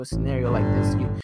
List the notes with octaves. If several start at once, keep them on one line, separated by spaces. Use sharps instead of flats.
A1
G1 D3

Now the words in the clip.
a scenario like this you